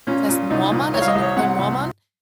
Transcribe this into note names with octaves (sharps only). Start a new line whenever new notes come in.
A#2 C#4
A#2
C2 D#4
A#2
C2 C#5
F5
D#5
C2
C#5
C3 F#5
C2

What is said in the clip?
Das heißt Mormann, also Nicole Mormann.